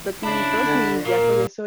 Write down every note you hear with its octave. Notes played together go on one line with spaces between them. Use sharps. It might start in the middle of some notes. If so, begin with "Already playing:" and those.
C#3 D4 E4
D3
A#2 A#4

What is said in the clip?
pepinitos No. y ya con eso